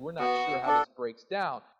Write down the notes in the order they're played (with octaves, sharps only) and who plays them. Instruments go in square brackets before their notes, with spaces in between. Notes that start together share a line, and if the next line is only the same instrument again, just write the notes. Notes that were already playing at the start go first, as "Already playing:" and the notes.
[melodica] B3 [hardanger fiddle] F#4
[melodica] D4 A4